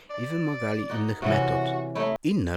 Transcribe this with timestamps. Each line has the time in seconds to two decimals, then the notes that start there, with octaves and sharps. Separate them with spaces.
0.10 D5
0.90 D#4 F#4
1.22 C3 E3 C#4 F#4
1.95 A3 D#4 E4 C#5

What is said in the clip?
i wymagali innych metod. Inna